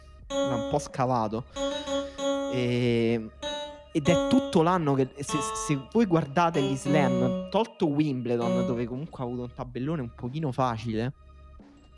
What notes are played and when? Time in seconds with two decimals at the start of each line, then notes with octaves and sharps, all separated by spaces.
0.30 C#4
1.56 C#4
1.71 D4
1.87 C#4
2.18 C#4
3.43 D4
4.06 C#4
5.29 A3
6.54 G3
6.86 F#3
8.42 F#3